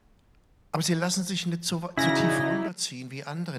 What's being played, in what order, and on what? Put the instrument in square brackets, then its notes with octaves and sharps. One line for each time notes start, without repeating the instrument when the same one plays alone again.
[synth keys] C#3 A#6 [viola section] F#3 D#4 D5 [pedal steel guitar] E4